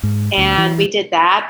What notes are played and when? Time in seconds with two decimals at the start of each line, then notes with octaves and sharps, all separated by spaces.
0.03 G#2
0.38 D2
0.58 E3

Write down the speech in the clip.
and we did that.